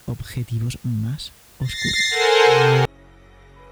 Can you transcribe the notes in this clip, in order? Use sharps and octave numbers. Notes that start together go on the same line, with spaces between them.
A6 A#6 C7
A4 A#4 C5 F#5 G#5
C3